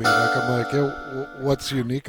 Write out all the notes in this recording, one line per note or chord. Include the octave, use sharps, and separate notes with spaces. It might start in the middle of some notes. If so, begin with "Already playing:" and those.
B3 D4 A4 F5 F#5